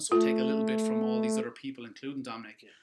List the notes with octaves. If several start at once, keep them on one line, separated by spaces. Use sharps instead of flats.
A3 F4